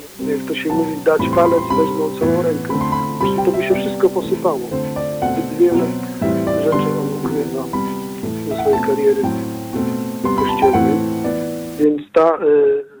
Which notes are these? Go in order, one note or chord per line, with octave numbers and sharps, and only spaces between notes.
C3 G3 C4
B2 F#3 B3 A5
A2 E3 G3 C4 B5
C6
B5
C6
C3 G3 C4 B5
A2 E3 B3
D3 A3 C4 B5
C6
B5
C3 G3 C4 B5
G5
E5
C3 G3 B3 D5
C3 E3 A3 C4
D3 A3 C4 C5
D5
B2 A3 C4 F#5
B2 F#3 C4
A2 E3 G3 C4 E5
D5
D3 G3 B3 C6
C3 E3 B3
C3 G3 B3 B5
A2 E3 A3
E5
F#5
G5
B2 A3 C4 A5
A2 F#3 C4 G5
B2 A3 C4
C3 G3 B3 C6
B5
A5
G5
A2 E3 A3 C4 F#5
E3 B3 D5